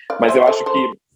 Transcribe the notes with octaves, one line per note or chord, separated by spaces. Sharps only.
D5 F5
C5 E5
A4 C5
A4 C5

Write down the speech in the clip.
Mas eu acho que